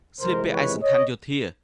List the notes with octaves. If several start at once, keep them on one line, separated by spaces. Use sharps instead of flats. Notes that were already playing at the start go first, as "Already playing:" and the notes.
F2 C3 E3 G#3 A#4 C5
B4 C#5
C#5 D#5